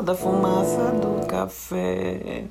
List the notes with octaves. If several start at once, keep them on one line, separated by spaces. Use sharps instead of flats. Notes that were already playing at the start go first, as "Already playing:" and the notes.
A#2 D3 E3 A3 B3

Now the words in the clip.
da fumaça do café.